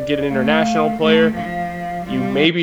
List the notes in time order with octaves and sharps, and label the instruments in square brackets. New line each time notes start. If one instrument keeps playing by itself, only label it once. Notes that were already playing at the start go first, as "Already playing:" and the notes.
Already playing: [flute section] D5
[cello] A3 [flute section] F5
[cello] A3 [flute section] A5
[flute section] A5
G5
[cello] F3 [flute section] F5
[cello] G3 [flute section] F4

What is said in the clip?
get an international player. You maybe